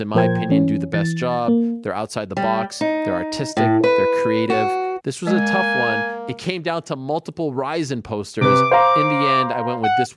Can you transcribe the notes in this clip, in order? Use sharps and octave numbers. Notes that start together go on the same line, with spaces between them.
A#2 F3 A#4 C5 G5 G#6
E3 C#4
E3 A6
A#3
G3
D#4
A2
B4
F#4
G#3 A#3 G#5
C3 B4 D6
C5 F5 A#5
F#5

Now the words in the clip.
in my opinion, do the best job. They're outside the box, they're artistic, they're creative. This was a tough one. It came down to multiple Rizin posters. In the end, I went with this